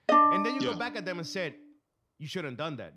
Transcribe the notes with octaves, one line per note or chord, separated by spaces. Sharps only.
D4 D#5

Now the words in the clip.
And then you Yeah. go back at them and said, You shouldn't have done that.